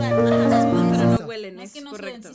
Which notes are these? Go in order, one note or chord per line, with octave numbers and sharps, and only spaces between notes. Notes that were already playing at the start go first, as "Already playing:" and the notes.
Already playing: A#2
D5
A#3
D#5
C#4
F5
F3
A#2